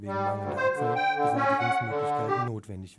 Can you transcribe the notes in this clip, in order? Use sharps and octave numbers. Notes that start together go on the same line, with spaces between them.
G3
D2
C5
D3
G5
D3
C#4
F#5
D3
G4